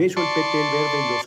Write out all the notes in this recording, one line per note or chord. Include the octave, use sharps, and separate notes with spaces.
D5 A5 C6 C#6